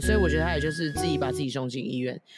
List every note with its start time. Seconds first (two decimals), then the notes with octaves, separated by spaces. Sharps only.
0.03 D2 B2 F#3 G#6
0.95 F2 D#3 F#4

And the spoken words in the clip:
所以我觉得他也就是自己把自己送进医院。